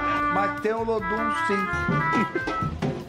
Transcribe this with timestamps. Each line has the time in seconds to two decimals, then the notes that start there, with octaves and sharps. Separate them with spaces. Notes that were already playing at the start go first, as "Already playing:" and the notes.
Already playing: D4
1.01 E4
1.17 D4
1.34 E4
1.50 G#4
1.66 F4
1.90 D4
2.00 E4
2.34 C5
2.49 E5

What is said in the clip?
Mas tem o Lodum, sim.